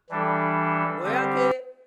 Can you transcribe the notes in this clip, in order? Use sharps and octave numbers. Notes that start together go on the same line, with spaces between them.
E3 G3 D4 A4
D3 G3 C4 G4 C5